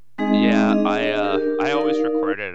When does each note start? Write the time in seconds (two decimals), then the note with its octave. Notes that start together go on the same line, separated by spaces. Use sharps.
0.18 G#3 C4 D#4 G#4 D#5
0.70 D4 G#4 D#5
1.22 D4 G4 A#4
1.74 D#4 A#4 D5 F5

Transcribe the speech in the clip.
Yeah, I uh, I always record it.